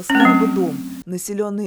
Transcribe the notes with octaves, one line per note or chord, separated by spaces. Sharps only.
C#4
A3
C4
F#3